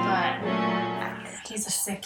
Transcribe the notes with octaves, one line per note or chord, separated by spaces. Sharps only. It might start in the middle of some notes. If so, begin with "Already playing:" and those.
Already playing: A#2 F#3 C4 F4
A#2 F#3 A3 C#4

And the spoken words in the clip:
But I don't know, he's a sick.